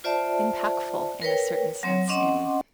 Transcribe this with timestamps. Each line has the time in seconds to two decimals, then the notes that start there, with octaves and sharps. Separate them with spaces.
0.04 F4 C5 D5 E5 A5
1.22 A#4 B4 C#5 G5
1.83 F#3 C4 C#5
2.08 C4 C#4 D#5 F#5 C6 D6